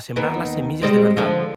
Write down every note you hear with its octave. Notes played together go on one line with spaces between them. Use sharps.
D#2 D#3 B3
G3 G#3 C4
D3 F3